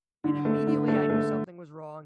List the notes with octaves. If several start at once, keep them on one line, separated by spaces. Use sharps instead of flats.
D3
A3
D3
A3
A3